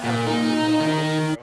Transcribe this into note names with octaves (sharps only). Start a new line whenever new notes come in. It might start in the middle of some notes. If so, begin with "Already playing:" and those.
A#2
D#4
D#3